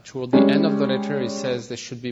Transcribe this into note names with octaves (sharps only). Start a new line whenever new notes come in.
G3 G#3 C#4